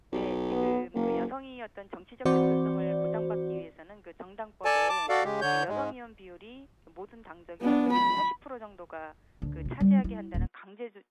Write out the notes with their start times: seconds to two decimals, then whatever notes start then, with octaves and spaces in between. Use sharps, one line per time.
0.12 B1
0.52 B3
0.95 F#1 A#3
2.25 E3 C4 F#4 C5 D5
4.65 A4 D5 G#5 A5
4.89 A5 D6
5.09 F#4 A4 D5 F5
5.24 C#3 G#3 G4
5.41 D3 C#5 G6
5.69 G#2 G#3
7.61 B3 D4
7.93 B5
9.42 D2
9.65 B2
9.80 G3
10.04 E4
10.34 D#1